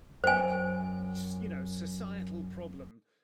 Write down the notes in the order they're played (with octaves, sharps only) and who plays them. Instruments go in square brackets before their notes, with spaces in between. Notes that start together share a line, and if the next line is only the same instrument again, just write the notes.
[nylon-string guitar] F#2 [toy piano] C5 G#5